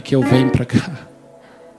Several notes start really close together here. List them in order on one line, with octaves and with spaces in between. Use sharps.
C#4 D4 F4 A#4 F#4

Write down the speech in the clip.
que eu venho para cá?